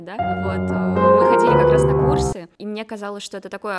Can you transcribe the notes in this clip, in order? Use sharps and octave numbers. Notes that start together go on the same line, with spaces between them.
F#2 F5
F#2
F#2
G#3 C5
F3 A#4
D2 B4
C3
C2